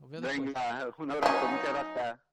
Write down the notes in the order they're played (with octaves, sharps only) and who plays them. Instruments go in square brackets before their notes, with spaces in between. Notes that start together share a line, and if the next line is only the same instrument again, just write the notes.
[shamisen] F#3 C#4 [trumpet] D#4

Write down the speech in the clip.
Os veo después. Venga, un abrazo, muchas gracias.